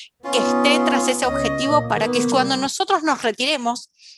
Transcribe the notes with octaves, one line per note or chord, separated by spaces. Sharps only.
B3 C#4 D#4 F4
C#2 C#4 D#5
A#2 A#3
D#3 A#3 B3
C3 G3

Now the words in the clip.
que esté tras ese objetivo para que cuando nosotros nos retiremos